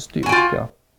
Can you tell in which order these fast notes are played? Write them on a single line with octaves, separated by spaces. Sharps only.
F#4 G#5 G5 F4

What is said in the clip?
styrka.